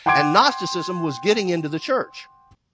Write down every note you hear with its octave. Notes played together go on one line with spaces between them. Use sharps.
F#5 G5 C6 D6 G#6 D7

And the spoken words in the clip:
And Gnosticism was getting into the church.